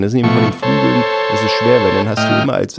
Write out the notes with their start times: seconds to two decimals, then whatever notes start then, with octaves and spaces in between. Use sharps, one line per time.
0.24 B2 F3 A3 C#6
0.63 A4 C5 C#5
2.17 A2 D#5 G5 F6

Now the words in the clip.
Das ist nämlich von den Flügeln, das ist schwer, weil dann hast du immer als,